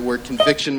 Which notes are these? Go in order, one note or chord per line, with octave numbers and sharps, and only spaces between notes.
D#5